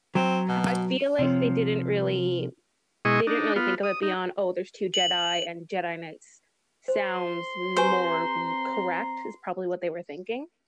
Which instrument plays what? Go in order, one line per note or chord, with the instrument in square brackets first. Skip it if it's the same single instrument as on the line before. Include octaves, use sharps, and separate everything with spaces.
[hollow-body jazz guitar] F#3 [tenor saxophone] C4
[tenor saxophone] B2
[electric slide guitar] C3 F3 [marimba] C4 C#5
[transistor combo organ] B2 G#3 E4 G#4 D#5 C#6
D4 D#4
B3 F4
D#6
D#4
[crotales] F#7
[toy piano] C5 [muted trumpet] C6
[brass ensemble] C4 A#5 [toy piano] G4 B4 G#5 [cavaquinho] C5